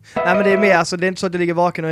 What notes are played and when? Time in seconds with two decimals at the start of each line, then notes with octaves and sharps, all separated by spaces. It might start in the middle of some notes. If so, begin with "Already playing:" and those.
0.16 B3 E5
0.34 D#5
0.51 F#3 E5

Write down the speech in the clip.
Nej men det är mer, alltså det är inte så att jag ligger vaken och